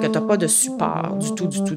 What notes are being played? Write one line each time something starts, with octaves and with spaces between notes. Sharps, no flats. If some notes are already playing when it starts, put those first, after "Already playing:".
Already playing: A3
C4
A3
E3
G3
A3
G3
G3